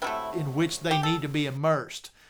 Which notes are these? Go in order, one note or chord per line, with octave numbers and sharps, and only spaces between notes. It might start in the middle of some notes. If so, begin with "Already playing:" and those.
C3 E3 F#3 A3 E4
G4
A4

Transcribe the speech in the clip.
in which they need to be immersed.